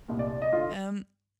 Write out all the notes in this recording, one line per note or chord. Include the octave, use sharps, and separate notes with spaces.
C2 A#2
D5
D#5
D3 F4